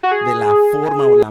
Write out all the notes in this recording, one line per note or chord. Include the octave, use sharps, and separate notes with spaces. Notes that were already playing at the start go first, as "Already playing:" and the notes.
F#4
G#4